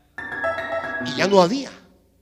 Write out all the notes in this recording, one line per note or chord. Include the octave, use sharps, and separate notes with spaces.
A6
G#6
E5
A#6
E5
G#6
B2
G3
F#7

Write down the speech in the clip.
Y ya no había